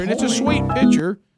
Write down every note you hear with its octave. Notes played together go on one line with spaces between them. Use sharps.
A3 A#3 C4
C2 G2
E5 G#5 E6
E3 G#3 B3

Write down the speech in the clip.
And it's a sweet picture.